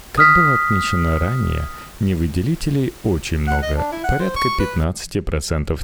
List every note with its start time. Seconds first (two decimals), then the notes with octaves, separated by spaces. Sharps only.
0.18 D#6 F6 B6
3.47 F#5
3.63 D#5
3.77 D4
3.92 E4
4.04 F#5
4.19 C5
4.36 C#6
4.60 B4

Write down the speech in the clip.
как было отмечено ранее, невыделителей очень много, порядка 15%